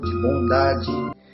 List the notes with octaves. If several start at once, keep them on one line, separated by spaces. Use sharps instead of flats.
F2 F4 D#6
C#3 A#3 D4 F#4 F5 C6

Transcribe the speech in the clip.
de bondade,